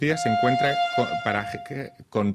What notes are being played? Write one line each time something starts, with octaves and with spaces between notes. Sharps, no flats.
F5